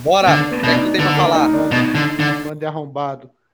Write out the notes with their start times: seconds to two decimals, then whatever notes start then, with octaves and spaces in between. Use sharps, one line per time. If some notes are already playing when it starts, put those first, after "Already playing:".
0.22 B3
0.27 D3 D4
0.51 B3
0.64 B2 D4
0.75 D#4
0.99 D3 B4
1.17 A#4
1.35 D#4
1.53 D4
1.71 B2 D#4
1.95 D3
2.20 D3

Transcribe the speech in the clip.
Bora. O que é que tu tem pra falar? Manda. Manda arrombado.